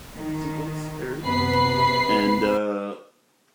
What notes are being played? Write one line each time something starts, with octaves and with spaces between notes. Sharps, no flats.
D#3
F#2 C3 B3 B4 B5 C7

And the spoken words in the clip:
sequence parody. And, uh,